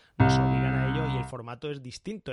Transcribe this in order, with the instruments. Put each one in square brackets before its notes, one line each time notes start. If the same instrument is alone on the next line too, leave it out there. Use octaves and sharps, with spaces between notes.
[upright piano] C2